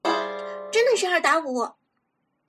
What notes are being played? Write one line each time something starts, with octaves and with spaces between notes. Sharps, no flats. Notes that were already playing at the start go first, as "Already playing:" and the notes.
G3 E4 F4 G#4 C5